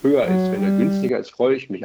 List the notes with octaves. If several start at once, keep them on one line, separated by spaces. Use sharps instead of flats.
F#3
G3